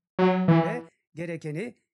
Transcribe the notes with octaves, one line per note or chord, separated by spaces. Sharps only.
F#3
E3